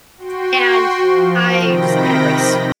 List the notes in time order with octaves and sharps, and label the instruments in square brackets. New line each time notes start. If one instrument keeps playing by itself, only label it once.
[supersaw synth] F#4 G5 C6
F3
C3 D#3 G5 B5 A#6